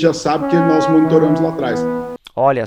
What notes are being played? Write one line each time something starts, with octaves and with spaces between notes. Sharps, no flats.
C#4
E3
B3